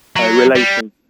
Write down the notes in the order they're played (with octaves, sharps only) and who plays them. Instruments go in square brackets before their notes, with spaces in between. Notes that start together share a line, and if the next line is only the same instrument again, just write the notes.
[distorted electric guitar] F#3
G3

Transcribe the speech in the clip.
uh, relations